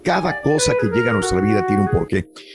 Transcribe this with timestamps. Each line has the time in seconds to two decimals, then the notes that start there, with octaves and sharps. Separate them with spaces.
0.10 G#5
0.25 D5
0.42 D5
0.57 B4
0.78 G#4
0.90 A#4
1.22 F#4
1.86 G#4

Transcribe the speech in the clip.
Cada cosa que llega a nuestra vida tiene un porqué.